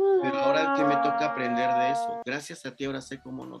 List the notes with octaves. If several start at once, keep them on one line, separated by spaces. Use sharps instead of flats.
C#4
A#3